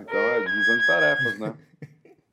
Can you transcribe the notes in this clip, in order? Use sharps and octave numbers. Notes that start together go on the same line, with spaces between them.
A#4
G#6